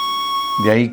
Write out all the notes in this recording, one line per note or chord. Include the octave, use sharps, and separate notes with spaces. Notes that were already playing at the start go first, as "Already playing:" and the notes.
Already playing: C#6